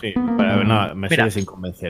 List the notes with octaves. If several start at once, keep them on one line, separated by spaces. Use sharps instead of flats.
B3
A#3
A3
A2 G#3
A2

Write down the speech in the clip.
Sí, no, me Mira, sigue sin convencer.